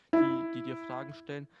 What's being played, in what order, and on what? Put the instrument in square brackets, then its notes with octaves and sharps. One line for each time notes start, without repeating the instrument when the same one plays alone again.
[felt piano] E4